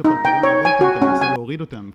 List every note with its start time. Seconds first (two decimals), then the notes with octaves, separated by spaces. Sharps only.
0.04 D#4
0.25 G5
0.43 C#5
0.65 G#5
0.81 F#4
1.02 C#4
1.21 G#5